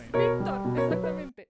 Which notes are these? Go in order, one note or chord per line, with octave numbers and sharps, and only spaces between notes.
B2 A#4 C#5
G3
B2
A#4 C#5
F#3 B4
B4